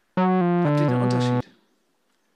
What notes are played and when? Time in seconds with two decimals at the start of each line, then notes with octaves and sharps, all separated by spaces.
0.17 F#3
0.41 F3
0.65 D3
0.88 B2